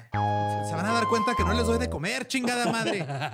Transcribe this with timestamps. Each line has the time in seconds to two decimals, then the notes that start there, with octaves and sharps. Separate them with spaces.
0.14 G#2 G#5
0.88 C6
1.39 E2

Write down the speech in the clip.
Se van a dar cuenta que no les doy de comer, chingada madre.